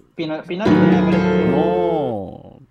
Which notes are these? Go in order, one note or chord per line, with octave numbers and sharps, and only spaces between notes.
D#2 D#3 E3 F#3 A3
G#4
F3 A4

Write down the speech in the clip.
Pino- Pinocho también aparece un segundo. No.